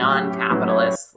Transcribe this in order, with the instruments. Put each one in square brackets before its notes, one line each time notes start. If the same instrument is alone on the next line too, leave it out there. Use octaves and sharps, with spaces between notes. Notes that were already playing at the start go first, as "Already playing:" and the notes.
Already playing: [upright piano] A2 F#3 C#4 E4 G4
G4
G4
A2 F#3 C#4 E4 B4
C#5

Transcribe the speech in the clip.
non-capitalist.